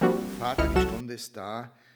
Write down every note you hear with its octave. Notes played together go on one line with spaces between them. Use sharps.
F3 G3 A#3 C4 D4 F#4
G1 C#2 E4 D#5 F6 C#7
C2 F#3 F#4 A4 F#5 E7